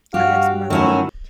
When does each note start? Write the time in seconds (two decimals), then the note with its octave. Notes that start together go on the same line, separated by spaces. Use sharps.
0.14 G2 F#4 G4 F5
0.70 D#3 F#3 A3 C#4 E4